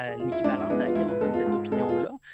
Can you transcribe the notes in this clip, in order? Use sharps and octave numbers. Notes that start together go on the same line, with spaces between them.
G#4
F4
E4
G#2 D4
E4
G#3 B3 D4
F4
G#2 E4
B4
G#3 B3 A4
F4
G#2
G#3 B3 G#4 A4
F4